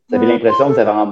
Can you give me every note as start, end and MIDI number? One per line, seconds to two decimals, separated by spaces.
0.10 0.35 59
0.49 0.61 84
0.67 0.76 69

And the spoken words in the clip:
l'impression que vous avez